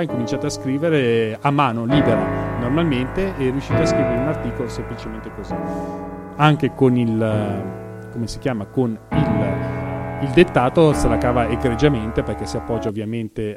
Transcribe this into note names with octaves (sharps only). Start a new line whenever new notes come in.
G#2 G#3 D4
G#1 G#2 F#3 C#4 E4
A1 A2 F#3 B3 E4
F#2 E3 G#3 D4
A2 F#3 B3
F#1 E2 B2 A3
D2 D3 A3 D4
C#4 E4